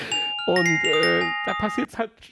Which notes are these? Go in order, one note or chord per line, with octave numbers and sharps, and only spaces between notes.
G#5 F7
F6
A#6
G#5 C7
F7
D#6
A#6
G#5
D#6